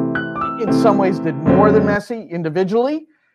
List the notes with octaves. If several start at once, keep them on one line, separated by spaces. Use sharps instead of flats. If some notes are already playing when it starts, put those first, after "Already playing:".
Already playing: C3 E3 A3 C4
F#6
D6
E6
C3 E3 A3 C4
F#2 D3 F#3 C4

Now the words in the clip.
in some ways, did more than Messi individually,